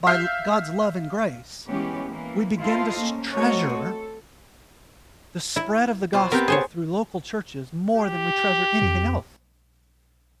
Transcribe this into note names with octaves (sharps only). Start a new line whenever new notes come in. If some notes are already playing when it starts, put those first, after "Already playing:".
E5 F5 F6 G6 C7
E3 G#3 B3 C#4 G4
E3 A#3
E4 F4 A4 C5 D#5 F5
A#3 C#4
A3 C4 F#4 A#4 C#5 D#5
A4
E4
B2 F4 C5
B3 C4 G4 A#4
G#4 C5 C#5
G4
F2